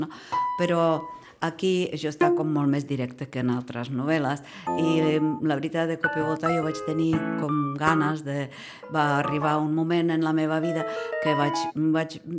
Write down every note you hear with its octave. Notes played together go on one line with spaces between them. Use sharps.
B5
F4
F2 A5 D#6
D5 A5 F#6
F5 E6
G#4 C5
E3 A3 C#4 E4 B4
D6
F#3 G4 C#6 D#6 F6
B4 B5
C#5 D5 F5 A#5 B5
F4 G#4 F5 A5 D6 D#6
G#4 D#5 E5 G#5 C6 C#6
E5
A4
A#4
D#5
B5
E4
G#5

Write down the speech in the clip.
No? Però Aquí això està com molt més directe que en altres novel·les. I la veritat de cop i volta jo vaig tenir com ganes de... va arribar un moment en la meva vida que vaig, vaig